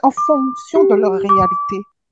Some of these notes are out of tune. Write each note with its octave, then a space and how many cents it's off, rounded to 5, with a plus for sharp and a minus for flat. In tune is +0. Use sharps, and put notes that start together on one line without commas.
D6 +25
G4 -10
D6 -25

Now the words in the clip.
en fonction de leur réalité. Ils ne